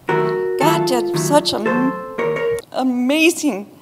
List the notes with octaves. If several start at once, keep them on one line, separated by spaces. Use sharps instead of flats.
D#2 D#3 F#3 A3 F#4 A#4
D#2 D#3 F#3 A3 F4 A4
D#2 D#3 F#3 A3
D#2 D#3 F#3 A3 A4 C5
D#2 D#3 A#3 A#4 C#5
A#4 C#5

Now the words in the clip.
God did such an amazing